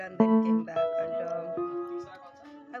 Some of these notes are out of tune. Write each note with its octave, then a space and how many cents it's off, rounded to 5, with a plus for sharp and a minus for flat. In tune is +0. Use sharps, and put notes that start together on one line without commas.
A3 +15 B5 +0
B4 -20 E5 +0
F4 +0 D#6 +0